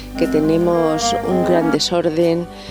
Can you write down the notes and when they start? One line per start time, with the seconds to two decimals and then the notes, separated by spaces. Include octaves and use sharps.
0.13 C2 A#2 F3 G#3 C4
0.42 G#3
0.72 A#3
1.02 A#3
1.22 A#3
1.30 G#3 C4
1.53 D#4
1.59 A#3 C#4